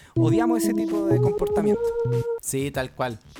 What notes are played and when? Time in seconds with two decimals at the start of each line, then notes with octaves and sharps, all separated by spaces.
0.16 B2 E4
0.64 G#3
1.11 B2 G#4
1.42 G#4
1.58 G#3
1.64 G#4
1.74 A#4
2.05 B2